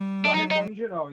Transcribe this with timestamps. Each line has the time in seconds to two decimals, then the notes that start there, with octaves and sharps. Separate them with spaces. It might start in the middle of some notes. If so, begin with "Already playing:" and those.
Already playing: G3
0.25 F#3 D4
0.34 D#4
0.51 D#4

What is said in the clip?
na Record em geral.